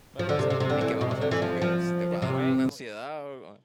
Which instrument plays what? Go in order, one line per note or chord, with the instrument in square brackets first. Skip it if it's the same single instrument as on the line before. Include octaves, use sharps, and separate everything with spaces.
[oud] F3
D3
C3
C3
C3
D3
E3
B2
C3
D3
E3
F3
F3
C3